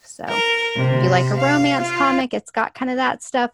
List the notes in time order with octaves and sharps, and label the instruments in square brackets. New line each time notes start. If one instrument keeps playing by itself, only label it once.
[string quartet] A#4
C3
F5
F4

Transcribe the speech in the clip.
So nice. if you like a romance comic, it's got kind of that stuff.